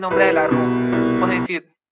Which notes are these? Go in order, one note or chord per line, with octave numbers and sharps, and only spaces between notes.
C2 B4
B2
C2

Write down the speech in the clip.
nombre de la runa. Puedes decir